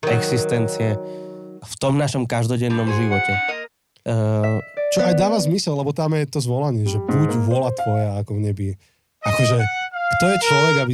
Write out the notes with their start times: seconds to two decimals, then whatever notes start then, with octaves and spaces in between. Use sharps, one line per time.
0.03 D#3 F#3
2.70 G3 D4
2.87 F#4 G#4 C5
3.11 F#5
3.32 C#4 D#4
3.48 A#3 A#4 D#5
4.43 E5
4.77 D5
4.99 B3
6.86 G3
7.09 G#2
7.29 A#3
7.51 C5
7.78 F5
9.23 D#5
9.59 F#5
9.94 F5
10.41 A#4